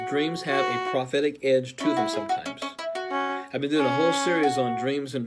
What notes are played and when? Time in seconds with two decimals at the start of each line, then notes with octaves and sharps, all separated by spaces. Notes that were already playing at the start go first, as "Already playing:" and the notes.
Already playing: F#4
0.49 F#4
1.80 C#4 E4
1.97 F#4
2.13 G#4
2.29 F#4
2.46 C#4
2.62 C#4
2.79 E4
2.95 F#4
3.11 C#4
3.77 C#4
4.43 F#4